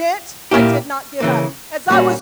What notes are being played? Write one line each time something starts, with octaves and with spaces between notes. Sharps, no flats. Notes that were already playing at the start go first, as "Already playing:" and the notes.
A#2 A#3 E4 G4
C#3 E3 A#3
A#2 G3 C#4 F#4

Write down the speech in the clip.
it, I did not give up. As I was